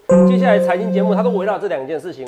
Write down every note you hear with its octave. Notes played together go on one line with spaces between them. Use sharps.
F#3 C5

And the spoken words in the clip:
接下来财经节目，它都围绕这两件事情、哦。